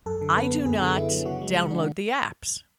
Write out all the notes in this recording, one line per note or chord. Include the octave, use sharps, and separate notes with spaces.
F#2 A4
D3
B3 B4
F#3
F#2 G#4
D3
B3 E4
F#3
C#3 F#4
G#3
C#3
D4